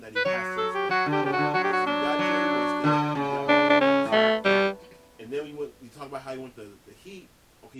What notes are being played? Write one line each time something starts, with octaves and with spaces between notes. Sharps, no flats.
B4
F#3 C#5
A4
G4
F#3 F#4
D3
G4
C#3 G4
F#4
D3
F#3 F#4
G4
F#4
D4
F#3
D3
C#3
D4
D4
C#4
A2
B2 A3
B2 G3